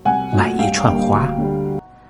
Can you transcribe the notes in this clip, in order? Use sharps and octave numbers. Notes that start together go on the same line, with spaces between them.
C2 F#5 G#5
A#2 F#3 A3
G2 F5 G5
D3 G3 A#3
D2
D3 G3